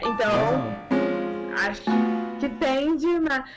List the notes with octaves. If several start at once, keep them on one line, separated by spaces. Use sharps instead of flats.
A5 D6
A#1 D5
F3 G#3 C4 C#4
A3 B3 F4 F#4